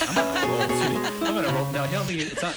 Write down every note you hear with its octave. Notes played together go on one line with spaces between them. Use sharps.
C#4 B4 E5
B2 G#4 C#5
B2 G#4 C#5
G#3
E4
C#3
C#3